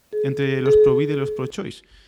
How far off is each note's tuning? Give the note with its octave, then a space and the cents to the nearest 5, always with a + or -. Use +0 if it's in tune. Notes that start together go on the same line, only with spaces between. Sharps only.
G#4 +35
G#4 +45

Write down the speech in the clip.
entre los pro-vida y los pro-choice.